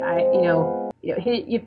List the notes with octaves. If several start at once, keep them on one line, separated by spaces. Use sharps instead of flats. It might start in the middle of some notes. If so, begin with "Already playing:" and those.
Already playing: C3
F3 G#3
B3
F4 B4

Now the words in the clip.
I, you know, if